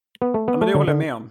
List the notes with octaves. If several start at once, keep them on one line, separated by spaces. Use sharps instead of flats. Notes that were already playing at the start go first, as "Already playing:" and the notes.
B3
A3
B3
A3
D3
D3